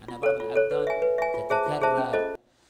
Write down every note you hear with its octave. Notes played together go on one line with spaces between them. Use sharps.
F4
A4 C#5
F4
A4 C#5
B4
E5 G#5
B4
E5 G#5
F4
G#4 C5 E5 A5
F4
G#4 C5 E5 A5
C#4
F4 A4 C5 D#5